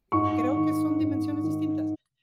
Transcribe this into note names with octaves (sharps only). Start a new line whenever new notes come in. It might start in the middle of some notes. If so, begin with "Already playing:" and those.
G#2 C#6
D#3
G#2
D#3